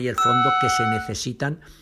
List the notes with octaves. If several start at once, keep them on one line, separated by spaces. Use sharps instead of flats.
F#5 E6